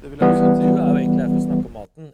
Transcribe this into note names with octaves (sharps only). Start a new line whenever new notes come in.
E3 G3 B3